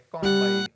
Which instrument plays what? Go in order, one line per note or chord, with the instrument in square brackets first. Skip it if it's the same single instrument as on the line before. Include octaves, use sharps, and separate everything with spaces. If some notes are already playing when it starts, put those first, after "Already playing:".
[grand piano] G3 [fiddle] F#5